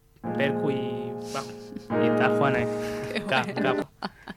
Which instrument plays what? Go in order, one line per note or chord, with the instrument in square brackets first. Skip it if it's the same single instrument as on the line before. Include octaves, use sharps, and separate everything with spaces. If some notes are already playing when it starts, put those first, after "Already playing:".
[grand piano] A#2 F3 G#3
A#2 G#3 D#4 A#4
G#3 D4 G4